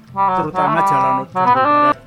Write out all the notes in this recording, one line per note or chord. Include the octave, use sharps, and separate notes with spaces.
G3
F#3
F#3
A3
G3
F#3
B3
C4
D4